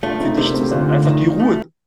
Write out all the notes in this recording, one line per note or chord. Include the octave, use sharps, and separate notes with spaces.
A3 D4 F4
C4 D#4
C3 A#3 D4
A3 C4
D2 D4 F4
D#3
A3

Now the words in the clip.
für dich zu sein? Einfach die Ruhe